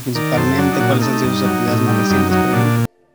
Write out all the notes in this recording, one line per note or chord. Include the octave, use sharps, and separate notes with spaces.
D#3 A#4 D5
F#2 A4 C5
F#3 D4
D#4
A#2 D4 F#4
D#4
A3 D#4
D#4
G2
F#3
A2
G3
F#2 D#4
F#3 D#4
A#2 D4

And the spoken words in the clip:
principalmente, cuáles han sido sus actividades más recientes, por ejemplo.